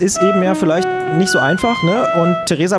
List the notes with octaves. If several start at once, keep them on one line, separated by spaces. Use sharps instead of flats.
E5
D#4
F#4
F#6
C6
E5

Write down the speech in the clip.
ist eben ja vielleicht nicht so einfach. Ne? Und Theresa